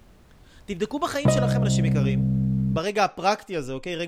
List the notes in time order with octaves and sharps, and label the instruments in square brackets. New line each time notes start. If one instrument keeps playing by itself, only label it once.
[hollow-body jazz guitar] C2 D#5